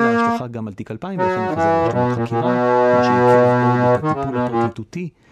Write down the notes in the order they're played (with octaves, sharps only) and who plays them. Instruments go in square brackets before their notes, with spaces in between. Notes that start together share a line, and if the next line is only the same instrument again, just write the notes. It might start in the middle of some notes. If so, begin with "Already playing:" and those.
Already playing: [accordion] A#3
F#3
D#3
E3
A#2
B2
A#2
A#2
B2
D#3
C#3
B2
A#2